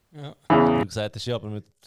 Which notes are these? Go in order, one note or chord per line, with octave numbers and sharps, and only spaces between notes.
E2 C#3 E3